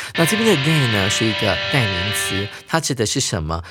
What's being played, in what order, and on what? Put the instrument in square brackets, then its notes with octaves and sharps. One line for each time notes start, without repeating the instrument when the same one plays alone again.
[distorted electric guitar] G3 F4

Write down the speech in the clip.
那这边的 day 呢是一个代名词，它指的是什么？